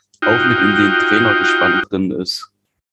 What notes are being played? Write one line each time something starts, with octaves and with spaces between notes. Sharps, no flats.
D#4 F4 F#4 G5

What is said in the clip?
auch mit in den Trainergespann drin ist.